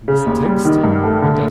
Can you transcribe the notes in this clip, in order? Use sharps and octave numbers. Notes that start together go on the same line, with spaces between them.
C#3
D#2
G3
D#3
G2
A3
D3